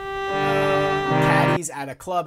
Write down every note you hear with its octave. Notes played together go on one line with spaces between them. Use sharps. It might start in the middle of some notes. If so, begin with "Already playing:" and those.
Already playing: G4
D3 G3
C3 D#3 G3